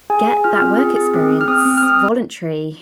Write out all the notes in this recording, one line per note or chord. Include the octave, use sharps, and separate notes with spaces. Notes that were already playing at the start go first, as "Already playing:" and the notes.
G#4 G#5
G#4
F4 F6
C4
G#4
G#4
C4
C4
F6
C4 D#6
C4
F6
C4 D#6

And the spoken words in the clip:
get that work experience voluntary.